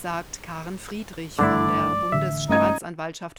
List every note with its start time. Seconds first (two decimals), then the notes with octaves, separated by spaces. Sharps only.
1.39 G#1 G2 D3 A3 D4 E4 D5
2.12 A1 D3 E5
2.49 C#2 G2 A3 D#4 D#5 G#6